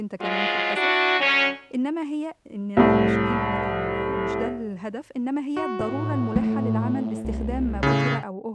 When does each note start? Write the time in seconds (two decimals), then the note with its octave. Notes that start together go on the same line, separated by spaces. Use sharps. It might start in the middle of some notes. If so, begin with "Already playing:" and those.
0.20 G#2 F#3 G#3 F4
0.75 D4 E4 F#4
1.19 D2 F#3 C#4
2.77 C2 A2
5.57 F#4
5.79 A2
6.36 A3
7.25 C2
7.83 A2 C#3